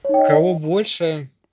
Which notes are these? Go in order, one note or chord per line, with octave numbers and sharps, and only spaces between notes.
D#4 C#5 D#5 G5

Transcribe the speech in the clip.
кого больше,